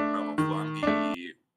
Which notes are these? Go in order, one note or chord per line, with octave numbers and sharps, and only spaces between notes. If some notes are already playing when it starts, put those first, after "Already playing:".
Already playing: A3 D4
D#3
A3 D4